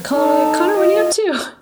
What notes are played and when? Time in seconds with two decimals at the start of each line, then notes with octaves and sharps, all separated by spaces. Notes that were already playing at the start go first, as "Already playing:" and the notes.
0.13 D#4 A4
0.78 F4 D#5